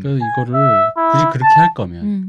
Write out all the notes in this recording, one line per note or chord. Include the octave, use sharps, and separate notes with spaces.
G#5
E5
E4
A5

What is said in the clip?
그래서 이거를 굳이 그렇게 할 거면, 음.